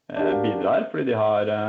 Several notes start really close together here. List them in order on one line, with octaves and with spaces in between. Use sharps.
D4 G4 A#4 F#4 F5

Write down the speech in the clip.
bidrar, fordi de har,